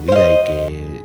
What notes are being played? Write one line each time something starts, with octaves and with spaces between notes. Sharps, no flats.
C5 D#5 F5